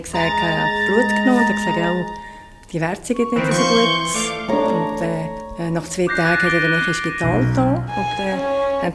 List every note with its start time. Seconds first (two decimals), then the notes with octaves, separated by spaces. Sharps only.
0.13 G#3 A#5 A6
3.15 C#6
3.36 D#3 E3 C4 B4
3.51 F3 C6 C#6 G6
3.82 E3
4.14 A3 D5 F5 D6
4.48 A3 D4 C#5 A#5
6.07 D6 F#6 G6 A#6 C7
6.25 F#6 G#6 A6 D#7
6.44 D6 G6 A6 D7 G7
7.23 B1
7.90 G#5
8.35 C#4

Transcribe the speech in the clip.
gesagt, er hat Blut genommen und hat gesagt, oh, die Werte sind nicht so gut. Und äh, nach zwei Tagen hat er mich ins Spital da und äh, haben